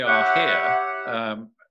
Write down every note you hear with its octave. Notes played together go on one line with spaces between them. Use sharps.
E4 G4 C#5 E5 F#5